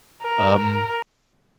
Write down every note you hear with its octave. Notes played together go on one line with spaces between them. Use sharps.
A#4
A#4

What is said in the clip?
Ähm,